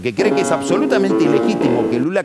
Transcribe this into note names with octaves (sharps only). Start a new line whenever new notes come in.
G1
C#3
G#1
C3
A2
A#2
A#1
E1
A2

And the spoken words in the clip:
que cree que es absolutamente ilegítimo que Lula